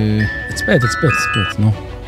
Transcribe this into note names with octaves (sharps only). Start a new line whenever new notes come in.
A6 A#6
A6
E6 F#6 B6
D#6 G#6 D#7 E7
F#7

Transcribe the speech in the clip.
תצפה, תצפה. תצפת, נו.